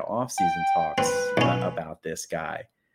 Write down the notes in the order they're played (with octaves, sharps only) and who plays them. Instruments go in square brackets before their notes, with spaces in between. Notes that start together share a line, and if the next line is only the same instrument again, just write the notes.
[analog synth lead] G5
[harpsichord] C4 [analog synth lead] B4
[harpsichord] B1 C#4